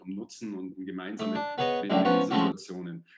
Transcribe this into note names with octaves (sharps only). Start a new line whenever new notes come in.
A3
D4
B3 G#4 B4 C#5 D#5
F#2 A2 D3 G3
F3 B3 C#4 F#4
F3 G#3 A3 C4 C#4 F#4